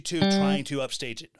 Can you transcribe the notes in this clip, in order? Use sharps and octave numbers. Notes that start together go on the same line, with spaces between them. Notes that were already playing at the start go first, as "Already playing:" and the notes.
G3